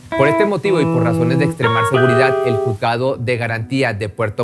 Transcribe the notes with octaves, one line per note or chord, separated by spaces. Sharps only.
E4
E3
A#4 C#5 C#6
G4 G#4 E5 F#6 G6